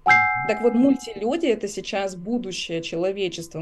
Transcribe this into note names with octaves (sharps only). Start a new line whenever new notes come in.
F#5 G#5 E6 G6 C7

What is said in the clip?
Mm-hmm. Так вот, мультилюди это сейчас будущее человечества.